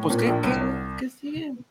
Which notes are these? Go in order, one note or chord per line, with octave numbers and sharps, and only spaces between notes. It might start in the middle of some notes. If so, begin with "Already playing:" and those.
Already playing: A2
A#2
A#1
C2
C2